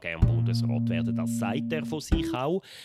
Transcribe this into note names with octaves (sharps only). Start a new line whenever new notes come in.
A#2
E4